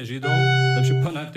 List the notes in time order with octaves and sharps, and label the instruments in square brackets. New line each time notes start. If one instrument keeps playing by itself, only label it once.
[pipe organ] C3 [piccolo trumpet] F#5